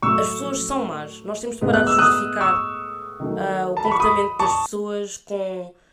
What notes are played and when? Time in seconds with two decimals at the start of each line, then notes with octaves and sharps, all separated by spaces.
0.02 A2 F#3 A3 C#6 E6
1.61 A2 G#3 B3
1.73 F#6
1.87 E6
1.98 D#6 F#6
2.41 C#6 E6
3.20 D#3 F#3 A3
3.77 A5
3.85 B5
3.92 C#6
4.00 B5 D#6
4.40 A5 C#6